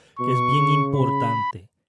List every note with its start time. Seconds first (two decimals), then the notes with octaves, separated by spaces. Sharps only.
0.19 B2 C#6
0.57 C#3
0.95 B5